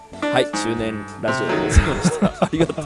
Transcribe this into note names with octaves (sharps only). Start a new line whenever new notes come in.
D4
G#2
C3
D#3 F#3 A3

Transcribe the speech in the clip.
はい、中年ラジオでございました。ありがとう。